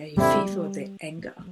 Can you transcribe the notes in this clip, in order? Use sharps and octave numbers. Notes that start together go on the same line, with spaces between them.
D3 G3 C4 E4